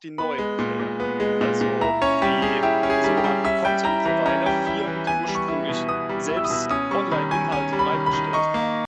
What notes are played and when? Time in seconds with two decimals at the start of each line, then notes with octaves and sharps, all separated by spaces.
0.18 B3 B5
0.38 G#3
0.59 A#2
0.80 A#2
1.00 B3
1.20 G#3
1.41 A#2
1.61 A#2
1.81 E4 A#5
2.02 C#4 C#5
2.22 G3 G4
2.42 G3 G#4
2.63 E4 G4
2.83 C#4
2.90 G#4
3.04 G3
3.17 G4
3.24 G3
3.44 C#4 E5
3.65 G3 G5
3.85 E4 A#5
4.05 E3 A#5
4.26 C#4 A#5
4.46 G3 G5
4.67 E4 E5
4.87 E3
5.07 B3 G#5
5.28 G3
5.35 C#6
5.48 E4
5.69 B2
5.89 B3 D#6
6.09 G3
6.30 E4
6.37 E6
6.44 D#6
6.50 B2 E6
6.71 C#4 D#6
6.91 G3 C#6
7.11 D#3 B5
7.31 D#3 G#5
7.52 C#4 G#5
7.73 G3
7.79 B5
7.93 D#3
8.06 B5
8.13 D#3
8.33 D#4 C#6
8.54 A#3